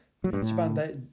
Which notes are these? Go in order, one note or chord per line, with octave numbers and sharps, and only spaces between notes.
F#3
G2
A2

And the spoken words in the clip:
一番大